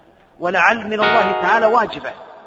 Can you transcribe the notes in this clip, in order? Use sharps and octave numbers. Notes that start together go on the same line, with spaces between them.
F#4 G#4 A#4 D#5 F#5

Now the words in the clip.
ولعل من الله تعالى واجبة.